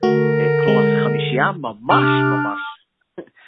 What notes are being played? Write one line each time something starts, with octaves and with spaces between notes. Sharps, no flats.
D3 A3 F#4 A#4
G#3
C3 D4 A5 D6 F6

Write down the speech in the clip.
אה, כלומר זו חמישייה ממש ממש